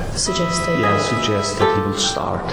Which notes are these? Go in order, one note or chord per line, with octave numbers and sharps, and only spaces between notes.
E5 B5 D#6
G#4 D#5
F4 G4 A4
G5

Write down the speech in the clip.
suggest they yeah suggest that he will start?